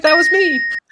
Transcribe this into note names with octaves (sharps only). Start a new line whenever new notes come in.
A#6